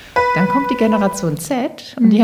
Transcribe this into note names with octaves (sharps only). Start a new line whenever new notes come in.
B4